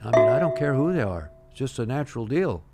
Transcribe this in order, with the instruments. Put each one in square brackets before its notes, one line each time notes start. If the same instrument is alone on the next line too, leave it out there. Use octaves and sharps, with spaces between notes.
[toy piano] F#4 E5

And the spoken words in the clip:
I mean, I don't care who they are. It's just a natural deal.